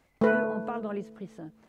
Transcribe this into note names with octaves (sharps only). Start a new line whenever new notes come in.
A3 B4